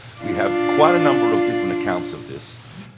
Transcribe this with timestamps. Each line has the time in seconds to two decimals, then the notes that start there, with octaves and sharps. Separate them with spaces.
0.19 D4 F4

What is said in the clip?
We have quite a number of different accounts of this,